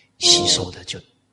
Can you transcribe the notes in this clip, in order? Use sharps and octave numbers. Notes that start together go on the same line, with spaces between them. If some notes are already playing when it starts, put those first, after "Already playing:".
F2 D#3 F4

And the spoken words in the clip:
吸收的就